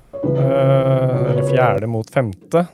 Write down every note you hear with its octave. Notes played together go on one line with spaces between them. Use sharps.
C#5
C#2 C#3 E3 B4
C#2 B2 C#5
B4
C#5
B4